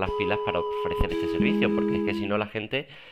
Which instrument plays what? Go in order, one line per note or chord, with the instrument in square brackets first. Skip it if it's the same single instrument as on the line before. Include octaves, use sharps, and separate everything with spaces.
[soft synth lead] G#4 [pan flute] B5
[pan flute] E4
[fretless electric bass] G#3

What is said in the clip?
las pilas para ofrecer este servicio, porque es que si no la gente